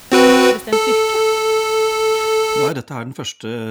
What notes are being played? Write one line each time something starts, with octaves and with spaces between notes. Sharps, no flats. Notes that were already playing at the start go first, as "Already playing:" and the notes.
C4 F#4 B4
A4